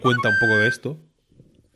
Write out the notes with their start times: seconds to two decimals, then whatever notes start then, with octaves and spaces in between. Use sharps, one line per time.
0.05 D6
0.11 F#6
0.18 C#6
0.24 G6